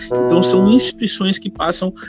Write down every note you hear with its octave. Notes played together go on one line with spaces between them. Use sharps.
B2